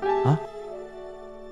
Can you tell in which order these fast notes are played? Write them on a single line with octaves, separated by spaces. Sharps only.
G4 G#5 A5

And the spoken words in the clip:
啊。”